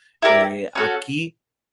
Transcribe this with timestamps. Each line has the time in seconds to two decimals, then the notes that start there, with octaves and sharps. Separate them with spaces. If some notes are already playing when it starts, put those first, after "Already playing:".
0.22 E4 G4 A#4 D5
0.75 C#4 F#4 A4